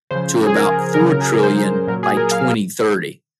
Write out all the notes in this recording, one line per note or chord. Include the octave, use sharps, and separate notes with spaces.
C#3 F3 C5
G#4
A#4
A#4
C#3 F#3 G#4
A#4
G#4
A#4
C5
A#2 F#3 A#4
G#4
A#4
F5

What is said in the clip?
to about 4 trillion by 2030.